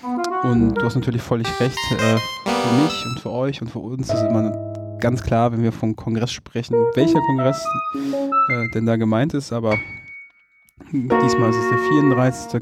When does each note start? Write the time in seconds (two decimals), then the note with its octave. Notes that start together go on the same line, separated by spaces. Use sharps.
0.03 B3
0.18 F4
0.30 F#4
0.57 C2
0.76 A#4
1.45 G4
1.77 A#5 C6
1.99 C5 D#5
2.17 C6
2.46 G3 A#3 B3
2.90 E6
4.09 G#2 E4 D#5 E5
6.73 A#4
7.00 E4
7.15 A#5
7.38 E5
7.65 D#6
7.94 C#3
8.13 C#4
8.32 E6
8.50 C7
9.71 C#7
11.10 A#3 F#4 A#4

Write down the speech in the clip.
Und du hast natürlich völlig recht. Äh, für mich und für euch und für uns ist immer ganz klar, wenn wir vom Kongress sprechen, welcher Kongress äh, denn da gemeint ist, aber diesmal ist es der 34.